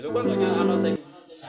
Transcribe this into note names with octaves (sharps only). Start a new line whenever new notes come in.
A2
G3 B3
G4
A2 F#4
B3
G3
A2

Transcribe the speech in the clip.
Lho kowe kok nyalahno sing